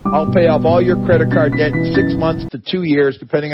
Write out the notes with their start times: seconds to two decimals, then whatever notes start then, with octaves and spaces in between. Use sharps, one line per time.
0.05 G3 D6
0.27 B2
0.47 B3
0.68 B2
0.90 G3
1.10 B2
1.31 C#3 A6
1.52 B3 B6
1.73 E3 B6
1.95 F#2 A6
2.16 C#3